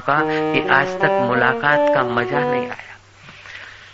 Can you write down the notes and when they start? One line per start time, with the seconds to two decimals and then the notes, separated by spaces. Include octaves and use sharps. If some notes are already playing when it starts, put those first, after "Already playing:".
0.17 D#3
0.64 F#3
1.00 G3
1.33 A#3
1.69 D4
2.00 F#4
2.33 B3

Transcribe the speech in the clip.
का कि आज तक मुलाकात का मज़ा नहीं आया।